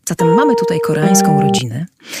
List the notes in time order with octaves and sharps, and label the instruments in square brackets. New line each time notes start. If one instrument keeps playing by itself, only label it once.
[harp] A#4
G3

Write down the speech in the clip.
Zatem mamy tutaj koreańską rodzinę,